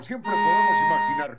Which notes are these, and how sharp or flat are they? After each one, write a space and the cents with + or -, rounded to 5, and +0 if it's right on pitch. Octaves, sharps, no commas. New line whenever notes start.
G#3 -10 A#5 +0